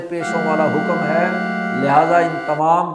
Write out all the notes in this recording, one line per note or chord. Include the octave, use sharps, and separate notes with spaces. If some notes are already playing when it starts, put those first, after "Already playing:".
F#3 G#3 A3 G4 F5 F#5